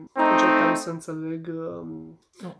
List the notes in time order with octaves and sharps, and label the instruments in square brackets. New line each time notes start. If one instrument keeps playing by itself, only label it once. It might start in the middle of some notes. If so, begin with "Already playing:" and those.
[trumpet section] A3 C4 D#4